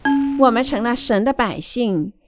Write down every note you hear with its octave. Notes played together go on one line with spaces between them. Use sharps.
C#4